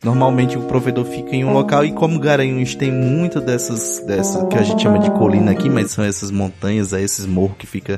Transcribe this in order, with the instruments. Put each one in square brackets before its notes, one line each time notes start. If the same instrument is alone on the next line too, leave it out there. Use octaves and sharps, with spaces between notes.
[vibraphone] C#4 F4 A#4 D#5 F#5
[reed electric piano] G#3
[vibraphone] F4 G#4 C5 E5
[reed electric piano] G3
F#3
G#3
A3
G#3
G3
F#3
F3
[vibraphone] D4 F4 A#4 D#5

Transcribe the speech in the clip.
normalmente o provedor fica em um local e como Garanhuns tem muito dessas dessas que a gente chama de colina aqui, mas são essas montanhas, aí, esses morros que fica